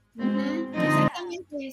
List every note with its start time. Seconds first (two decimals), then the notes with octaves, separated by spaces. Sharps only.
0.18 B2 G#3 C4
0.75 D3 F3 G#3 C4 D#4 D#5